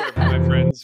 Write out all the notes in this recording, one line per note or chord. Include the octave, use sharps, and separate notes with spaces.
F2 C3 E3 A3 C4